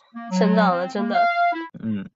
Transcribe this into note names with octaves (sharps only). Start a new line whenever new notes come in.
A#3
F#3
C4
A#3
F5
E4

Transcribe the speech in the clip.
成长了，真的。嗯。